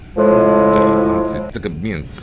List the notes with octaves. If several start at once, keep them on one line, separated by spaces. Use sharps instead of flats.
A2 F3 G#3